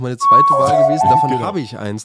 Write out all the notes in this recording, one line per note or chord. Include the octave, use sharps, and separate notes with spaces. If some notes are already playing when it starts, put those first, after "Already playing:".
C#6
C#5
F#5
E5
F#5
A5